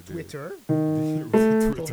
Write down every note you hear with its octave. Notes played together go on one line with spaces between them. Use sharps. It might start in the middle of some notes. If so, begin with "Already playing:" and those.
D#3
A3